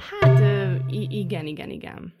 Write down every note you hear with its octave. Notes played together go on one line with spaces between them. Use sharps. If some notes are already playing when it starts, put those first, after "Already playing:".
C3